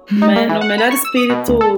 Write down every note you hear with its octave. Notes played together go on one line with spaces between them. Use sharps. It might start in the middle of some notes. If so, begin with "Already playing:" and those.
D#4
A#3
E3
F#5
B5
C#6
E6
D#6
B2
D2
A4